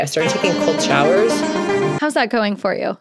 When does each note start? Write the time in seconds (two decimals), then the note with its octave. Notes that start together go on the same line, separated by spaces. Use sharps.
0.20 A#3
0.25 G3 C4
0.43 D4
0.52 G#3
0.61 D4
0.77 A#3 D#4
0.90 F4
1.04 G4
1.16 F4
1.30 G#3 D4
1.42 D#4
1.55 G3 F4
1.69 C3 G4
1.81 D3 F4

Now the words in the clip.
I started taking cold showers. How's that going for you?